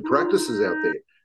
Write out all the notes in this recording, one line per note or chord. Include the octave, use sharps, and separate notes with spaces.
D#4
F4
D#4
D#4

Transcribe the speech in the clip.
practices out there,